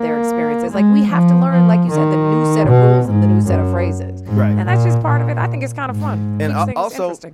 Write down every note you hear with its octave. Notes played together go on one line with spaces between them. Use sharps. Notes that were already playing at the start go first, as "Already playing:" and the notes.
Already playing: A#3
G#3
F3
F3
D#3
B2
G#2
F#2
G#2
A#2
A#2
G#2